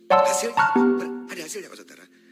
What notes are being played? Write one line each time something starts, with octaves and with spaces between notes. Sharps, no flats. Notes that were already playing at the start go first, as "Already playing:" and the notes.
C#5 D5 F#5 A5 C6 E6
A5 A#5 C#6 F6 F#6
B3 G4